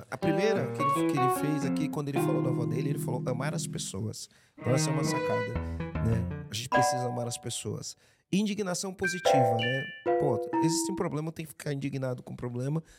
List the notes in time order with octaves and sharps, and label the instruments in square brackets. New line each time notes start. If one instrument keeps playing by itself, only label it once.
[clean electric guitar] G3
A#2
C#5
E3
F#4
C#4
F2
[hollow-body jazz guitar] C2 D#3 F4
[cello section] D#3
B4
[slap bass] E2
E3
D#2
F2
D3
[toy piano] D5 F#5 A#5 B5
[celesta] G6 D7
B4 C5 D5 E5 F5 G5
A6 D7 F7 F#7
F4 B4 F5
E4 A#5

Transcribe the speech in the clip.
Ah, a primeira que ele, que ele fez aqui, quando ele falou da avó dele, ele falou amar as pessoas. Então, essa é uma sacada, né? A gente precisa amar as pessoas. Indignação positiva, né? Pô, existe um problema, tem que ficar indignado com o problema,